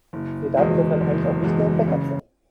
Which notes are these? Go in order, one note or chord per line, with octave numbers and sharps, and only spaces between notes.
F#1
E2 B2 G#3
F#1
E2 B2 G#3
C#3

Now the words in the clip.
Die Daten dürfen dann eigentlich auch nicht mehr im Backup sein.